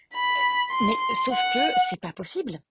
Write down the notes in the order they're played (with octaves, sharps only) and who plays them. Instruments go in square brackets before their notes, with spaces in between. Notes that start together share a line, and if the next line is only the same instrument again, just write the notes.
[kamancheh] B5
C6
F#5